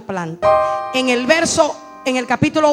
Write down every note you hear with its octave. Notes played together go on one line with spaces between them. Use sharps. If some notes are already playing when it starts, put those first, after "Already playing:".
D#5 G5 C6 D6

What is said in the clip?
planta. En el verso, en el capítulo